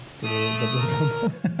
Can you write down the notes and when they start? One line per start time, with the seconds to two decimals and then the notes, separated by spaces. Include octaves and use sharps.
0.22 A3 D#6
0.79 A#4